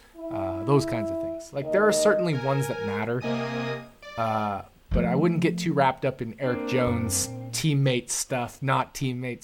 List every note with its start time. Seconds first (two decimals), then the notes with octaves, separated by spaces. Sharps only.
0.16 E4
1.61 D#2 D#3 D#5
2.33 A#4 G#5
3.21 C3 A#3 D#5 G#5 D#6 D#7
4.02 D5
4.91 F3 A3
6.43 A#3 C4 D4
6.87 F#2 G3
7.22 A#2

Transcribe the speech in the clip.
uh, those kinds of things. Like there are certainly ones that matter, uh, but I wouldn't get too wrapped up in Erik Jones teammate stuff, not teammate